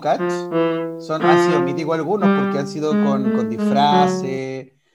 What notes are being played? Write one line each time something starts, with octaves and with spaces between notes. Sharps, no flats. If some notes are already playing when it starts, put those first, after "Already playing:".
F3
E3
F3
G3
G#3
A3
G#3
F#3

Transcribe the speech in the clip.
Catch son, han sido míticos algunos porque han sido con, con disfraces,